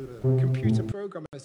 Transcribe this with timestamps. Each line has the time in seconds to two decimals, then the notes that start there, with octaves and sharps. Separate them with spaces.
0.24 C3
0.64 A2